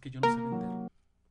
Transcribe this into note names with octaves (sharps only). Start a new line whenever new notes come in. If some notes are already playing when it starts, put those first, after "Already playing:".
A#3 A#4
F#3